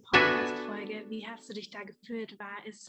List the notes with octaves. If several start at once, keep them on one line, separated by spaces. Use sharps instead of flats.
B3 D4 F#4 A4 E5 G#5